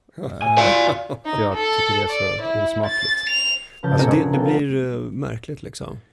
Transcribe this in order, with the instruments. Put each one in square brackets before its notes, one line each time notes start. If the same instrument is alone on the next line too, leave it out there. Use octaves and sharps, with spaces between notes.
[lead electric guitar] G#5
[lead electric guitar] F#4 F5 [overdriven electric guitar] D5 G#5
[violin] D#4
A4
D5
E4
A6
F7
[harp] C#3 F3 C#4 B4 A5 G6
B1 G#2 G#4 A#4 A#6 C#7
D3
B3 A4 F5 G5
F4 A#4 F#5